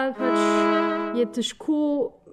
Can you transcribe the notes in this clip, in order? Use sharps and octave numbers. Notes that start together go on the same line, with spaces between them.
G#3 E4